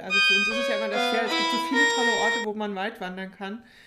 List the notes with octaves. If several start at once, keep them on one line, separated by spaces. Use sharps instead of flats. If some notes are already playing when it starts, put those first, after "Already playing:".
D#6 G6
C#5
B3 F5
E4 B5
A#4 A#6